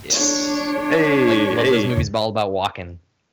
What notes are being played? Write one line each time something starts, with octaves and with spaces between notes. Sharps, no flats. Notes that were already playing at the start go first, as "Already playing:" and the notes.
D4 C#5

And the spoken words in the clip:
Yeah. Hey, like, love hey. those movies all about walking.